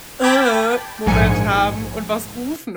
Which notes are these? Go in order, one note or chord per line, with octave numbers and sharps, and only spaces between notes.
G5 A5 B5 D6 G6 G#6
A#1 G#2 G#5 C#7